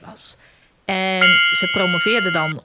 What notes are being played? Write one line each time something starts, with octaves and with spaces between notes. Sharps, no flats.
F6 C7 C#7 F7 F#7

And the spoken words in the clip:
was. En ze promoveerde dan